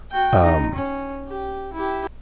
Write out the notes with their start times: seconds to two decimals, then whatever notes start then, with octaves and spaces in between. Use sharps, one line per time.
0.11 F#4 G5
0.42 D#4
0.74 C#4
1.28 G4
1.73 E4 G4